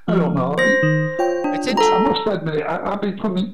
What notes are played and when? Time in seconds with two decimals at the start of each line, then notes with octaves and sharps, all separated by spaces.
0.08 F3
0.58 C5 A#6
0.83 D#3
1.19 F4 C#5 G5
1.44 D4
1.77 A4 A#5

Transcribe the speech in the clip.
I don't know. It's I must admit, I, have been coming.